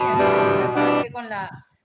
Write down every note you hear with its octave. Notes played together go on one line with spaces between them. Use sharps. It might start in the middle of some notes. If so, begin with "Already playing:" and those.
Already playing: B2
D2 C3 E3 G3 D4
C3 E3 G3 D4